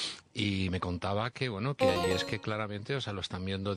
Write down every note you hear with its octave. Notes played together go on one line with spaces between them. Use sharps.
C4
D#4
F4
A#4
C#4